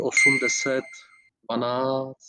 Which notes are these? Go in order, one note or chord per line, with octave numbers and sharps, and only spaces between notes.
C7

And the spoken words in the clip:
8, 10, 12